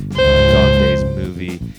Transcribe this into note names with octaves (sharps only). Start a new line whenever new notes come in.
C#2 G#2 C5